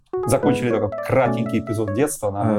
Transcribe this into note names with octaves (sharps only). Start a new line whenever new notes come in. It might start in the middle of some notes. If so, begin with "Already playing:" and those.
F#4
G#4
A4
A2 G#3 B3 B4
C#5
E5
D5
B2 A3 C#4 D5
E5
E5
C#5